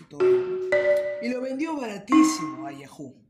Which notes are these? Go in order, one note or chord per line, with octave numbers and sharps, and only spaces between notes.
F#4
D5
D#4